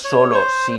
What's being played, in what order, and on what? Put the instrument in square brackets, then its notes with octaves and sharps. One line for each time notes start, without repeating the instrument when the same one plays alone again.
[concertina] C#5
C#5
C5